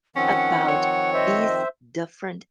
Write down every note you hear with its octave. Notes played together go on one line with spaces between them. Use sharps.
D#3 F3 C4 C#4 F#5
C#5
C5 D#5 E5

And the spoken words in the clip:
about these different